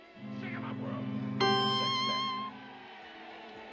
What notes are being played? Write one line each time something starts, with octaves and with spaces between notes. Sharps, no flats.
A2 C3 G#3
G4 C6